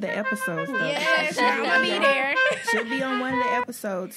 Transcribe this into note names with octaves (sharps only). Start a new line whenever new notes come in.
A#4
C5
C5
C#5
C5
C5
B4
C5
C#5
C5
A#4
A#4
G#4
B4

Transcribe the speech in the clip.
the episodes though Yes, girl, I'm gonna be there. she'll be on one of the episodes